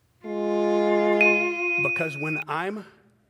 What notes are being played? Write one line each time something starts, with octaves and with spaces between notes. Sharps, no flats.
G#3 F4
D#7